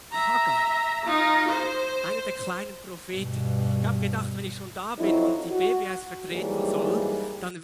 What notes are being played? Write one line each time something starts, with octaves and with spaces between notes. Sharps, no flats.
E5 A#5
D#4 F4
C5
G2 B2
F2 F#3 D#4 E4
F#4
G#2 E3 F#3 G3 A#3 G#4